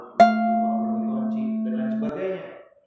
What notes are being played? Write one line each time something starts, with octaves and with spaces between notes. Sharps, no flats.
A3 F5